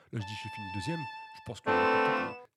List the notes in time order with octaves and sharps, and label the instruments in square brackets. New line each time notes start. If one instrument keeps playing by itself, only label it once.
[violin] A5
[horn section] A3 D4 F4 [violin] B3 E7 [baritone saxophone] C4 [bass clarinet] A4